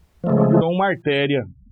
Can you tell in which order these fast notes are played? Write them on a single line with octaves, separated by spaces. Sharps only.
F3 A3 C#3 G#3